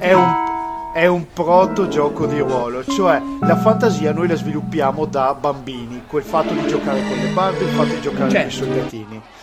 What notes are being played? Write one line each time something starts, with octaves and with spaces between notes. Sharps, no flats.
E4 F#5 A#5
A3 A#3 C5
E3 G#3 D#4 E4 A#4 E5
C#4 F#4 G#4 A4 C#5
C3 A3 F4 A4 E5
F4 G4 B4 C5 F5
C#4 C6
B2 F#3 G#3 F#5 E6
G#3 A3 D4 E4 F4
D#3 G#3 D5 A#5 B6
D3 A#3 A4 B4 C#6 G#6
C#3 G3 G#3 B3 C4
C#3 B3 D#4 G4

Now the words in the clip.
è un, è un proto gioco di ruolo, cioè la fantasia noi la sviluppiamo da bambini, quel fatto di giocare con le Barbie, il fatto di giocare Certo. con i soldatini.